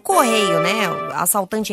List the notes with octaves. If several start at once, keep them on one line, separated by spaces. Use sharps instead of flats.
G4 D5 E5